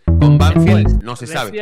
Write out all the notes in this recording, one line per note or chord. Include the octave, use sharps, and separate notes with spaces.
E2
D3
F2
E3
G#2
G#1